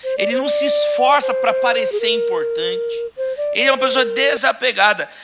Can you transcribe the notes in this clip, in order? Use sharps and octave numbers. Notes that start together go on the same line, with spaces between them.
C5
D5
C5
D5
C5
G#4
A#4
C5
D5
D5
C5
A#4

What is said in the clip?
ele não se esforça para parecer importante, ele é uma pessoa desapegada.